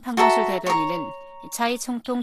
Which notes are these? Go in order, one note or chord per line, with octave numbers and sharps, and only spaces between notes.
F#4 A4 E5 A#5
C#5 A#5